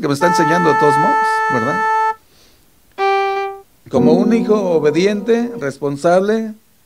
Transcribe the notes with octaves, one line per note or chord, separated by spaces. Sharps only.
A4 A5
G4
F#3 A#3 B3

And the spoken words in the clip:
que me está enseñando de todos modos, ¿verdad? Como un hijo obediente, responsable,